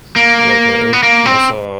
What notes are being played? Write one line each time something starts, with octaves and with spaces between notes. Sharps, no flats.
A#3
B3
A#3
C4